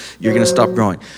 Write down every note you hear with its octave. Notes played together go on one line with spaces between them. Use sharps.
C#5
F#3 C5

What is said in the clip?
you're gonna stop growing.